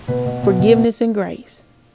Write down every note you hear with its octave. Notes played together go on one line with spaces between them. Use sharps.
B2 B4
B2
B2
B2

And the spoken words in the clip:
forgiveness and grace.